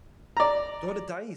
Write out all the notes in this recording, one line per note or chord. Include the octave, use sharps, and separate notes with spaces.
D5 A#5